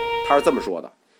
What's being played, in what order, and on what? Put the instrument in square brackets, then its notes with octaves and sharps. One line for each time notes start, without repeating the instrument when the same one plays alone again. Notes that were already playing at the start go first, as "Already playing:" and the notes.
Already playing: [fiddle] A#4